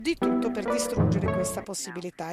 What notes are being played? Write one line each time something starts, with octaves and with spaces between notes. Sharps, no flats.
G3 B3 E4
A#3 B4 D5
F2 A2 D#3 F3 F#3
F#2 A3 C#5